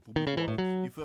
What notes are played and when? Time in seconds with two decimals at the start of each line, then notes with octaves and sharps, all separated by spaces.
0.16 D#3
0.27 C#3
0.37 E3
0.48 A2
0.58 F#3